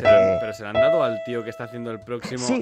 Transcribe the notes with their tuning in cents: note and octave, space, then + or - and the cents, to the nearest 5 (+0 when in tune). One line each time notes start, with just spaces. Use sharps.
E5 +0
E5 -10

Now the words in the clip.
se la han- que... pero se le han dado al tío que está haciendo el próximo, Sí.